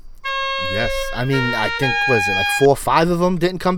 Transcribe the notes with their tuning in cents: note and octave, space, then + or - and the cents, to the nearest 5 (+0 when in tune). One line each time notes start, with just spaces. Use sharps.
C#5 -40
A#4 -5
G#5 -30